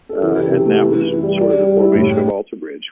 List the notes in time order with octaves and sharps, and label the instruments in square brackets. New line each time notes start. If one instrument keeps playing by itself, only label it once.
[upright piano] A4
E3
C3
C3
A3
E3
E3
E3
G3
D5
G3
G3
E4
A2
G4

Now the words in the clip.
Uh, and that was sort of the formation of Alter Bridge.